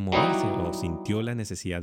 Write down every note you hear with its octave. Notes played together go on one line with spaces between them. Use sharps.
F#3 G3 B3 D#4 E4 F#4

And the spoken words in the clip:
moverse o sintió la necesidad